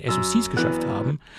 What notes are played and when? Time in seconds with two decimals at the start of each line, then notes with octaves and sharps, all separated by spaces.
0.08 F#2 E6
0.56 E3 B3 F#6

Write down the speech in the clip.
SoCs geschafft haben,